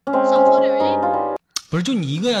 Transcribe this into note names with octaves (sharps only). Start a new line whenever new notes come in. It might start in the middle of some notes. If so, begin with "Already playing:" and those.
C#4
G#3 C4
C#4
G#3
C#4
G2 D#4
F4
G3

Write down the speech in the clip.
少抽点儿烟。不是，就你一个呀？